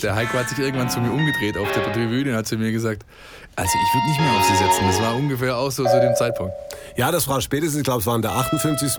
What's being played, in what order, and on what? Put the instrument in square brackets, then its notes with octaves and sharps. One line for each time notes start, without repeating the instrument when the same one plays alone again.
[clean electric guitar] A3 F4
F2 D3
A#5
G4 G#4 C5 C#5 D#5 F5
[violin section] F5 [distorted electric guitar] A#5
[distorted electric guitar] F#2 [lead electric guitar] G#4 [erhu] A#5
[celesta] C#5 D5 E5 F#5
[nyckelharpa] E5